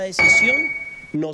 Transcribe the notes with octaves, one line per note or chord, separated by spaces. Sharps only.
C#7